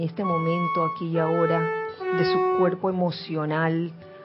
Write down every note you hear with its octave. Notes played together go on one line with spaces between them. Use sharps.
C#6
A4
F#4